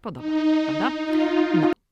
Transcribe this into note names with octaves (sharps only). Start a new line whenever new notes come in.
D#4
D#4
D#4
F4